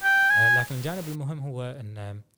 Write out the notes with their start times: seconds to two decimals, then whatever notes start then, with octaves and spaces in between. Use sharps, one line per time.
0.03 G5
0.30 G#5